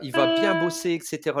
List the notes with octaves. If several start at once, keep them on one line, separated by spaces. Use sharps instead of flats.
E4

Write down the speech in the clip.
Il va bien bosser, etc.